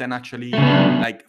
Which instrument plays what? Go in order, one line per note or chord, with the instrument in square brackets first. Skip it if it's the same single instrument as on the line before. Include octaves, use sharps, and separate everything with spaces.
[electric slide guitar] A3
C#3
B3
D4
F#3